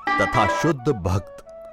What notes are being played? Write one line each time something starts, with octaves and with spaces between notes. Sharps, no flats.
D4 G4
E4
D5